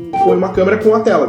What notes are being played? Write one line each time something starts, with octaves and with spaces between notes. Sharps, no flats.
G5
G4
A#4
G#4